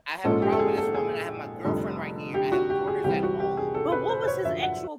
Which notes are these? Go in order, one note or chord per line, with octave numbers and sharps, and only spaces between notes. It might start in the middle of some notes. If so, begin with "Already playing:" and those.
A#1 G#2 F3 G#3 C#4 A4
G4
A4
G#4
A4
G#4
F1 F2 D3 G3
G4
F#4
G4
G#4
C2 C3 E3 G3 G4
F#4
G4
G#4
A4
B4
C5
C5
C#5
F#2 D3 F3 E5
F#5